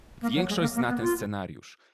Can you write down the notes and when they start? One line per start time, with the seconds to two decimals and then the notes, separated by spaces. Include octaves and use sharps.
0.21 A#3
0.35 F#3
0.48 G#3
0.60 A#3
0.74 A#3
0.88 B3
1.01 F4